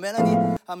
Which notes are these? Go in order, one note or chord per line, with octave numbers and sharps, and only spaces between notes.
A2 F3 G#3 B3 F5
F5